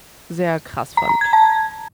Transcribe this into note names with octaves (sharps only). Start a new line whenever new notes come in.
A#5
A#5
G#6
A5